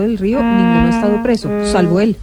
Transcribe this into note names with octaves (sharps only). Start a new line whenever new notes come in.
A#3
G#3